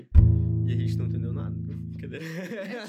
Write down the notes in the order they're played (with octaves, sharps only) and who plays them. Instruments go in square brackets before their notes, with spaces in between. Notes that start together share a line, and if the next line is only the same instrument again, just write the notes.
[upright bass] E2 A2